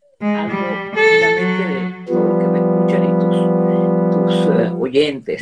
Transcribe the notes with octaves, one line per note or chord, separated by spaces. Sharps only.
G#3
G3
A4
F#3
F3 G3 B3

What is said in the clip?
algo en la mente de todos los que me escuchan y tus tus eh, oyentes.